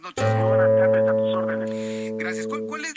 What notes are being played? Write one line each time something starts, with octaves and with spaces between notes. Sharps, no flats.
A2 C4